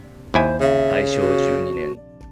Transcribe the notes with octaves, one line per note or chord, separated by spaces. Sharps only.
D#2 E4 C5 G#5
C#3 E5
F#4